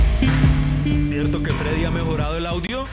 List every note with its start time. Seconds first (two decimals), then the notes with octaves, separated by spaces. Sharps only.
0.21 G1 F#2 D3 C4
0.86 D4
1.49 F1 E2 C3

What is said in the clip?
¿Cierto que Freddy ha mejorado el audio?